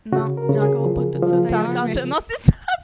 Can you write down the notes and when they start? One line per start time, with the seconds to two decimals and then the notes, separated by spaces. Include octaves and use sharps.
0.12 C#3 F#4
0.37 A#4
0.49 C#3
0.62 G#4
0.86 F3
1.23 F3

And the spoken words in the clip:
Non, J'ai encore pas tout ça d'ailleurs. encore. mais- Non, c'est ça,